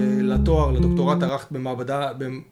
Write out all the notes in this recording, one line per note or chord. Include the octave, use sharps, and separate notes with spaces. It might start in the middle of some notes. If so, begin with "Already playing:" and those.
Already playing: G#3
C#2
F3